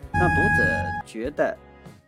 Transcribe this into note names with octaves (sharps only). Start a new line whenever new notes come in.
F#1 E2 D#3 G#5